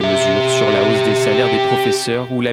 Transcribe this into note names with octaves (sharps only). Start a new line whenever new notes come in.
G4 E5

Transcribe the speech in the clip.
mesures sur la hausse des salaires des professeurs ou la